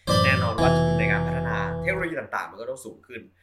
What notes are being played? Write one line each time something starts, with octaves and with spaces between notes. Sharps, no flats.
F#2 A2 E3 C5 D5 B5
F1 F2 B2 E3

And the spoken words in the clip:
แน่นอนว่าทุนในการพัฒนาเทคโนโลยีต่างๆ มันก็ต้องสูงขึ้น